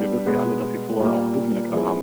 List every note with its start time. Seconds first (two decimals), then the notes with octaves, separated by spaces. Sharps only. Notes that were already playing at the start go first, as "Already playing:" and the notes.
Already playing: G3 B3 D4
0.25 B2 G#3 B3
1.00 A#2 G3 A#3
1.73 F3 G#3 B3 E4 G#4